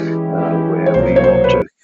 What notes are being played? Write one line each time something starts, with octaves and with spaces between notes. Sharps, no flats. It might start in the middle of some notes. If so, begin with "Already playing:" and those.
Already playing: E3 G#3 C#4 E4 G4
E3 G#3 C#4 E4 G4
C#5
C2 B2 F#3 A#3 C5
C#5
C5
B4